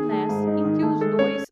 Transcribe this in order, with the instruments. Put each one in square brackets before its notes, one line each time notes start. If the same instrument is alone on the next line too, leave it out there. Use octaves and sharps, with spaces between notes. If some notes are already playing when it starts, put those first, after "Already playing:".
Already playing: [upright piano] D#3 [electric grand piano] G#4
[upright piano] A3
G#2
D#4
D#3
A3
[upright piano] G#3 [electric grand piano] A4
[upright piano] C#4 [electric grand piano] C#5